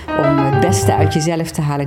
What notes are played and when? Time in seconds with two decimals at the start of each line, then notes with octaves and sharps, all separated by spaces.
0.08 D#4 D#5
0.23 E4 E5
0.38 G#4 G#5
0.53 A2 G4 G5
0.69 G#2
0.82 G#2
0.98 G2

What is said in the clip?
Om het beste uit jezelf te halen.